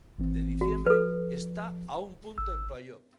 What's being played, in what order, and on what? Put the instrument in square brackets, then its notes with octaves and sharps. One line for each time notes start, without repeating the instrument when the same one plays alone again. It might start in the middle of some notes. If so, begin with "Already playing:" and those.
[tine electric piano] G#1 E3 C4
[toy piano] F#4
[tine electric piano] F3 [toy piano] A4 B4
[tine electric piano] G#1 E6